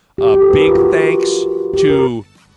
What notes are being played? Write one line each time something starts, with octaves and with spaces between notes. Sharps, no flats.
G4
F#4
G4
A4
B4
A#4
F4
F#4
G4
A#4